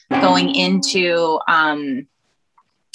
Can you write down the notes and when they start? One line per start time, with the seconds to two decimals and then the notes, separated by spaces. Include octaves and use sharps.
0.11 C4 C#4 G4 C#5 F#5 G5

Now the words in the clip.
going into um,